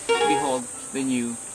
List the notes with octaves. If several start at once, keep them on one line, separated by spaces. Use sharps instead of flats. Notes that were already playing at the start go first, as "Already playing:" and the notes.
A#4
F#4
G#4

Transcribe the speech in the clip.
Behold, the new